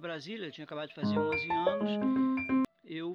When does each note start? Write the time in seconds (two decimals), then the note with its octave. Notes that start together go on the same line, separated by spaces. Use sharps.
1.03 G#2
1.16 A#4
1.32 D7
1.50 A5
1.67 C#5
1.81 G#3
2.01 C4
2.16 C4
2.37 D7
2.49 C4